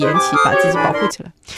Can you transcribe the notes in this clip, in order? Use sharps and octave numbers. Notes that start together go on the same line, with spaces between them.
D#4 E4 G#4 B4 C5
C3 G5 G#5 D6
A4 C5 C6 D6 D#6 F6
C4 F#4 G4 C#5
D2 A2 E3 D4 G#5 B5
D4 E4 A#4 C6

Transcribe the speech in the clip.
掩体把自己保护起来，